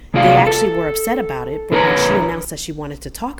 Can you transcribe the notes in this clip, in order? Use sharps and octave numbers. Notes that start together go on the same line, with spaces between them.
D2 C3 F4 G#4 D5 F5
A4
D3 A#4 B4 C#5 A#5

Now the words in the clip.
They actually were upset about it, but when she announced that she wanted to talk